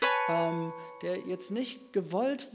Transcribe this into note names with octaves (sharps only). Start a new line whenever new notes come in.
B4 C#5 G#5 A5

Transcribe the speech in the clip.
Ähm, der jetzt nicht gewollt